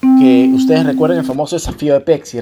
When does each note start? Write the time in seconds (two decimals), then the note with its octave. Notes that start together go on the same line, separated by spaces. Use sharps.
0.03 C4